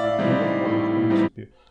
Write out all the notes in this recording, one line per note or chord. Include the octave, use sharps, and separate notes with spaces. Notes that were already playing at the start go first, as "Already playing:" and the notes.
Already playing: A2 D5 E5 F5
E3 G3 C4 D#4
A2
E3 G3 C4 D#4